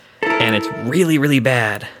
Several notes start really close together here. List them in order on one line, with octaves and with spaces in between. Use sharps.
A4 E4 A#4